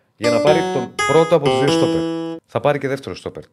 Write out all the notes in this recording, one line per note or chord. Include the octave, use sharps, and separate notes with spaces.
D4
F#3
G#4
C3
E3